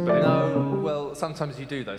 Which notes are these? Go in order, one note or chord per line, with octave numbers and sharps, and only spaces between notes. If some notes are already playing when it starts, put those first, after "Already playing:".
Already playing: F3
A3 D5
C#3
C#4
C#3
G3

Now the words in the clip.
But No, well, sometimes you do though.